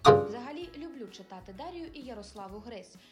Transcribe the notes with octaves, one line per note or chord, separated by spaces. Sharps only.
G2 C#3 D4 F4 D6 D#6